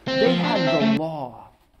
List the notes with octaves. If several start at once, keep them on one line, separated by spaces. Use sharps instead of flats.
C4
F3
D4
C4
E5
A3